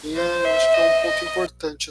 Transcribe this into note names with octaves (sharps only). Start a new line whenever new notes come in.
C5
E5
D#5
D#5